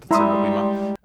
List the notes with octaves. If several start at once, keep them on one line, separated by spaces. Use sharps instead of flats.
G3 G#3 E4 E5 A#5 C6 D#6